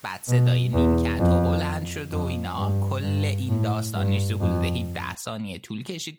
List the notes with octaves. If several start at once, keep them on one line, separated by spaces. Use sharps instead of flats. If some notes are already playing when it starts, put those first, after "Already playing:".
B2
E2
F2
F2
G2
G2
A2
G2
F2